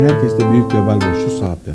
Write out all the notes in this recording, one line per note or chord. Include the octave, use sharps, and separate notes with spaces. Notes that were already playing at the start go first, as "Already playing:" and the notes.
Already playing: A3 A4
A2
C4
C4
D#4 A4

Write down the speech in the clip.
herkeste büyük vebal var şu saatten